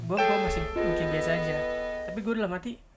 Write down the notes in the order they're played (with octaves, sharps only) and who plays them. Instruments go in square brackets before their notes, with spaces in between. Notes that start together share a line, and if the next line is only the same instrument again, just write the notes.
[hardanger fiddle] A3 G#4 [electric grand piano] A4 G5 E7 [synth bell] C#5
[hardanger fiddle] B3 B4 [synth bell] F4 G#4 [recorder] D#5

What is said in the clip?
Gue gua masih mikir biasa aja. Tapi gue dalam hati